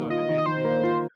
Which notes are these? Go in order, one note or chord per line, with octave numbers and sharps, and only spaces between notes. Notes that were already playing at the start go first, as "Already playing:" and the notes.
Already playing: D#3 A#3
F4 D#5
D#3
D#5
D#3 C5
A#3
F4